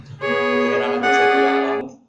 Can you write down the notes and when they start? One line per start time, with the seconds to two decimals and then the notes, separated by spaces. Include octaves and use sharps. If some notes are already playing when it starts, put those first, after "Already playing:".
0.22 B3 G#4 C#5
1.03 C#4 G#4 D5 F#5